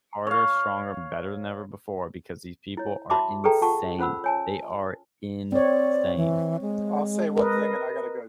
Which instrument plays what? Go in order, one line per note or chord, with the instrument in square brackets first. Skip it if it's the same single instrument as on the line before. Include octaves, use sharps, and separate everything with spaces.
[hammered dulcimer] C#5 F5
[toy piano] E4 C#5
F#4 E5 A5 B5 C6 D6
G#4 A4 B4 D5 G5 A#5
F4 F#5 A5 C#6
C#4 F4 C5 F#5 B5 E6
C#5 G#5 A5
[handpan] C4 C#5 [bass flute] D5
[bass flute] E3
G#3
[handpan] A#4 B4 D#5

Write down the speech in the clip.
harder, stronger, better than ever before because these people are insane. They are insane. I'll say one thing, and I got to go